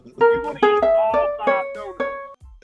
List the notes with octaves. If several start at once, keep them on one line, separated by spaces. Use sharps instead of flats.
A#4
G#4
E5
D5
C#5
C#5